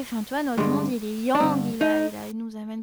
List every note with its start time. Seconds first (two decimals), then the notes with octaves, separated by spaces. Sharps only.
0.58 G2 D3 G#3
1.35 D4
1.40 G2 D3 C4
1.81 D#4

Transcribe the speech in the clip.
Enfin, tu vois, notre monde, il est yang, il, a, il, a, il nous amène